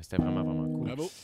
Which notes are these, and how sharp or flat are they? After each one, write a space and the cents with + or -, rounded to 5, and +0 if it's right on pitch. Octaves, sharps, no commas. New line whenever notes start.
D#3 +0 B3 +0